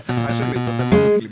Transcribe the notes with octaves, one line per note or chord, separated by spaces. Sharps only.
B2
A#2
A#2
B2
B2
A#2
B2
C#3 G#3